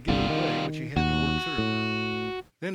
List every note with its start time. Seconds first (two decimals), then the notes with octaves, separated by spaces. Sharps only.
0.08 G1 C2 D3 G3 F4
0.30 D#3
0.97 D#2 F#4
1.58 A2